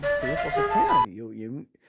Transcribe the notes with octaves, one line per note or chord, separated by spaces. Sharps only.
D5
E5
F5
G#4
A5
B5